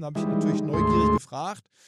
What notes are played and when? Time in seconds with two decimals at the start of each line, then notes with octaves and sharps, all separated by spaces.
0.15 E3 G3 G#3 D#4
0.74 D2 G#2 A3 G#4 A4 C6